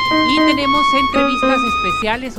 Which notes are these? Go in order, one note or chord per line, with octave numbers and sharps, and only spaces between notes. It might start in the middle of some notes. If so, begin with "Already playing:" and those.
Already playing: C6
D#4
D#4
C#6
C#4 D#6
C4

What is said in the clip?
Y tenemos entrevistas especiales.